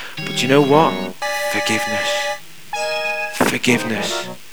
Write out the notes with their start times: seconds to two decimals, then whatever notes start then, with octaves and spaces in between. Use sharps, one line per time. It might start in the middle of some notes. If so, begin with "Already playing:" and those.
0.18 D#3 G3 C#5
0.72 F#2 F#3 G3 B3
1.22 D5 G#5 B6
2.73 A#4 D#5 G#5 E7
3.66 D#3 E3 G#3 A#3 B3
3.77 C#3 D#4 C5 G5
3.91 A2 E3 F3 G3 G#3
4.10 F4 F#4 A#4 D5 E5 F5
4.22 B2 F#3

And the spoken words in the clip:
But you know what? Forgiveness. Forgiveness.